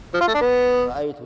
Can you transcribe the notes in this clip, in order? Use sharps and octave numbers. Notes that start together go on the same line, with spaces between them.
F3
F4
A3
D4
B3